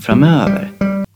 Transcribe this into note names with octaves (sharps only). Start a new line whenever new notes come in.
G3
G3
G3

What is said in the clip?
framöver.